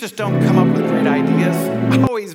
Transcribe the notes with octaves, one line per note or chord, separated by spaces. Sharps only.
C3 E3 A3 D4 F#4
G#3 C4 F4 A4
E3 A3 C#4 F#4
A#2 G3 C4